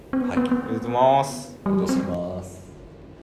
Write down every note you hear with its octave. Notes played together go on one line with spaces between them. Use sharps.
C4
B3
B3
B3
G3
F#3
C4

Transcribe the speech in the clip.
はい。りがとうございます。ありがとうございます